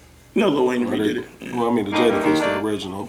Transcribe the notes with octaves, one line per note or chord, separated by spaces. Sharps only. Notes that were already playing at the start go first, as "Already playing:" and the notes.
A2 G3 A#3 D#4
G2 A#2 G3 A3 A#3 D#4
D#2 D#3
A3 A#3 D4 D#4 D5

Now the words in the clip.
Know, Lil Wayne redid it. Well, I mean, the Jadakiss, the original.